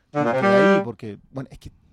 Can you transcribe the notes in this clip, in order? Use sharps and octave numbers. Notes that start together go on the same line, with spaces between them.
D3
A#2
C3
G3